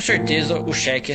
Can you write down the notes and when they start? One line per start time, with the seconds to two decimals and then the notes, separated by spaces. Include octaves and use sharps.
0.08 A2 F3 A#3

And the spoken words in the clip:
certeza o cheque é